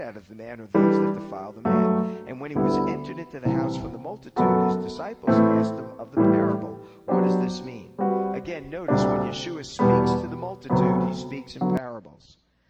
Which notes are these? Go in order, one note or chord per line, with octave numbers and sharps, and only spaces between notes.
E3 G3 D4
G2 F#3 A3
D2 D3 G3 B3 E4
C2 C3 E3
F#2 F#3 B3 F#4 A4
A2 E3 A3 C4
A2 E3 G3
F#3 B3 D4 G4 C5
G3 C4 F#4 B4
D2 C3 G3 D4
E2 B2 G3 B3
D2 C3 F#3 B3
D3 F#3 B3